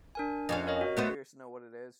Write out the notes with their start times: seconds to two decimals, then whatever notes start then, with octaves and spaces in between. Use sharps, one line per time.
0.15 D4 A#4 G#5
0.49 F2 C#4 F5
0.67 A#4 C#5 D#5
0.81 F#4
0.97 A3 B3 C4